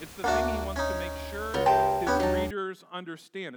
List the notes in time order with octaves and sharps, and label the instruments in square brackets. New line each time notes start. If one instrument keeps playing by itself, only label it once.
[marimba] D2 E5 [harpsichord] A#3 D4 F#4
[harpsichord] C#4 D#4
[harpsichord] C#2 [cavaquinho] F4 F#4
[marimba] G4 E5 C6 [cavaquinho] A#4 G5 A5
[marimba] D#2 D4 G6 [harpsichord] B3 C#4
[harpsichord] F#3 [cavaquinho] D#4 A5